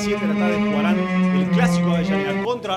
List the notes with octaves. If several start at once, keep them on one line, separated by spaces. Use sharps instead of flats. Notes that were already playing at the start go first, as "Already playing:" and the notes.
Already playing: G#3
G#3
F#3
F3
G3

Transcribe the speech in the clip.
7 de la tarde jugarán el clásico de Avellaneda contra